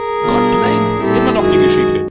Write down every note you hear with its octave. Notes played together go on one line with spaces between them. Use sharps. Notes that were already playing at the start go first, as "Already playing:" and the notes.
Already playing: G#4 A#4
B2 G3 B3 D4 F4
A2 F3 A3 D4
A#2 G3 C4 E4 G4 A4
F#2 D#3 G#3 F#4 G#4